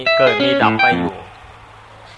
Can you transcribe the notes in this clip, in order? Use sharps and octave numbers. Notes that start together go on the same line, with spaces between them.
E5
G#4
C#4
A2
G5
F2